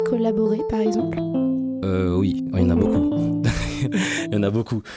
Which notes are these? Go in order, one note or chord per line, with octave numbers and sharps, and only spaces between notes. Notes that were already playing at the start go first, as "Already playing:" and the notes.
Already playing: F3 A4
A4
A4
A4
F4
G#2 E3 E4
E4
C4
B3
A3
C4
D4
A2 E3 D4
E4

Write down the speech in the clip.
collaborer, par exemple? Euh, oui, il y en a beaucoup. il y en a beaucoup.